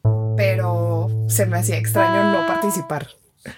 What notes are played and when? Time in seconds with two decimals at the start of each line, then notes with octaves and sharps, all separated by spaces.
0.05 A2
1.96 E4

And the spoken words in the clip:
pero se me hacía extraño no participar.